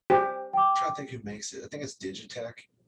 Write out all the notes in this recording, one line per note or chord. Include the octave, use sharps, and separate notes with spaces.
G4 C5
G5 D6